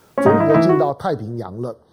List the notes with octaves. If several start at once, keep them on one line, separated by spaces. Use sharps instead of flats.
C#4
G#2 D#4
E4
D#4
E3 E4
F#4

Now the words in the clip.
中国进到太平洋了。